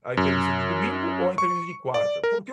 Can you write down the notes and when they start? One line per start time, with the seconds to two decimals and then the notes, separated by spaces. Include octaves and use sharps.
0.17 F#2
1.38 C#6
1.94 D5
2.23 A#4